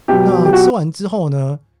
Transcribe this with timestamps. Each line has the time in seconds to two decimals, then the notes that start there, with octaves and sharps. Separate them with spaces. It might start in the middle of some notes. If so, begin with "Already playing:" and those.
0.08 B2 F#3 G4
0.45 G4
0.53 F#4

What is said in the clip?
那吃完之后呢，